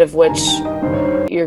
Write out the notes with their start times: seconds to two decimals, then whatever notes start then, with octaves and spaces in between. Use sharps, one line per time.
0.24 G#5
0.29 G2 D#3 A#5
0.47 G5
0.65 D#5
0.82 G2 D#3 C5
0.93 C#5
1.05 C5